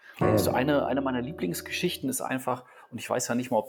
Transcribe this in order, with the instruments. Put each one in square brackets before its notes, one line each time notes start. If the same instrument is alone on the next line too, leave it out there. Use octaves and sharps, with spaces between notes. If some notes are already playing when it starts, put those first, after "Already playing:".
[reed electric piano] E2 D#4 F4 F#4 C#5 D5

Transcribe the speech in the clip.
Ja, also eine, eine meiner Lieblingsgeschichten ist einfach, und ich weiß ja nicht mal, ob